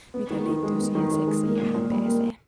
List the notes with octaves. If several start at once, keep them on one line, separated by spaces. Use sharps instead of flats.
B3
D#3
D#3
G#3
B3
D#3
D#3
G#3
A#3
A#2
A#2
G3
A#3